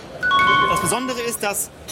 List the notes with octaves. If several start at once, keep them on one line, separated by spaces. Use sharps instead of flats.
F#6
C#6
C#7
C6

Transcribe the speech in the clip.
Das Besondere ist, dass